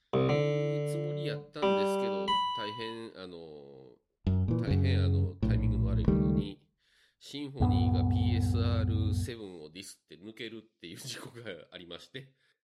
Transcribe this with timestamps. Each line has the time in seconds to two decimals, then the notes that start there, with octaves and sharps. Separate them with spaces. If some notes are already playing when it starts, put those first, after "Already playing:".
0.14 C2
0.29 D3
1.63 G3
2.28 B5
4.27 F#2
4.48 A#2 E3
4.67 F#2 C#3
5.42 A#1 A2
6.08 C#2 D#3 G3 A3
7.60 C2 F#2 A2 B3